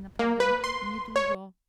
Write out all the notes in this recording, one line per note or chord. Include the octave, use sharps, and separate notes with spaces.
A#3
B4
C6
C#5